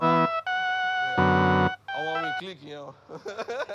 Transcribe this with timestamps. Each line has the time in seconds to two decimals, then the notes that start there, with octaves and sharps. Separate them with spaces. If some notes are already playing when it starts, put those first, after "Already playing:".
Already playing: E3 B3 E5
0.47 F#5
1.18 F#2 D3 F#3 B3
1.88 G5
2.15 E5
2.23 F#5